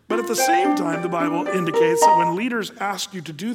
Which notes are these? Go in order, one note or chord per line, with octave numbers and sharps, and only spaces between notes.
F4
C5 G5
D4
G4 D5
D4
G4 D5
A#4
D#5 A#5